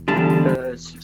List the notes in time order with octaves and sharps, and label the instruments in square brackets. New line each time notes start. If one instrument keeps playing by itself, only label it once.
[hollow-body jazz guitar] E2 D3 G3 A5